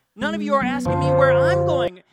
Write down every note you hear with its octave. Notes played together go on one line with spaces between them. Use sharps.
G#3
F#3 B3
F#2 D3 F3 B3 C5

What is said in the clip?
none of you are asking me where I'm going.